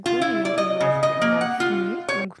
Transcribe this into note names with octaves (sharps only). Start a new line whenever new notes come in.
F4
E4
D5
D#5
C#3
D#5
A#3
F#5
F4
C#5